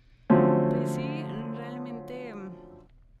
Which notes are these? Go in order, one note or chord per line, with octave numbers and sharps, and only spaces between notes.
D3 F3 F#3 A3 C4 C#4